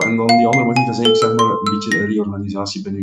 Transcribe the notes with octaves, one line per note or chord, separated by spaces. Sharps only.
C7
F5
C7
G#5
A4
E6
C6
E6
A#6